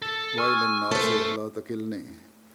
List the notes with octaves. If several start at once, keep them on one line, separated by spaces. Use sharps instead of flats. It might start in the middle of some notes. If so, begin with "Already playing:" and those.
A4
G#5 C#6 E6 F6
A3 A4 C5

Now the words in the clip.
وإلى الناس فلا تكلني.